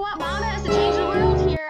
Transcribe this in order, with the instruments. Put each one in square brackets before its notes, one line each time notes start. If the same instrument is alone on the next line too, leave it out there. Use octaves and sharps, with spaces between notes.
[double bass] C#2 [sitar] C#4
[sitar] G2 G#3 E5 [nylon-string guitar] G#4
[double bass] D2 B2 [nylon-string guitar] F#4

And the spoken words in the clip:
what, mama has to change the world here.